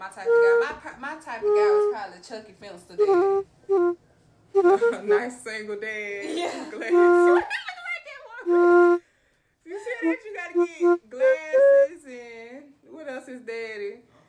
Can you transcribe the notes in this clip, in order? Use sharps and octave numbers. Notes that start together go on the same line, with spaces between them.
A#4
G#4
G#4
G4
F4
G4
G4
F4
G4
F4
G4
A#4
G#4
F4
F4
E4
F4
F4
C5
C5
C#5